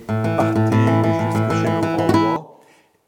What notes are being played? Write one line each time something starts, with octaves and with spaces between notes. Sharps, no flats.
A2
E3
A2
A2
A2
E3
E3
A2
A2
E3
E3
E3
E3
F#4
E3 E4